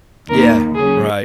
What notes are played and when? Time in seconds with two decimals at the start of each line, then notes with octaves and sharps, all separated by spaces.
0.29 D#2 D#3 A#3 A#4
0.75 C#3 F#3 C#4 G#4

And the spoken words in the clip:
Yeah, right.